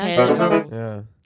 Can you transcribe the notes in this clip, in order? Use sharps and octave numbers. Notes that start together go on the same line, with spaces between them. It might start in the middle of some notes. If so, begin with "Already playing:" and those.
B2
B2 D3
F3 A3
E3 G#3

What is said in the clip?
Erkältung. Ja.